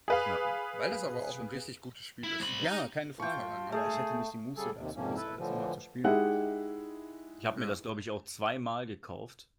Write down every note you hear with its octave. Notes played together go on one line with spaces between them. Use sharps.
G#4 B4 F5
E4
C2 B5
D#4
F4 G5 A5 C#6
A3 G#4
C#3 G3 G#4 A4
D#2 C3
F2 G#2 C3 F3 A#3 C#4
E4 A4 B4
A2 D3 E3 F3
G#3 D#4 E4 G4 F#5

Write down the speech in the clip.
Ja. Weil das aber Das auch ein richtig gutes Spiel ist. Ja, keine Frage. angeht, aber ne? ich hätte nicht die Muße dazu, das alles nochmal zu spielen. Ich habe mir Ja. das, glaube ich, auch zweimal gekauft.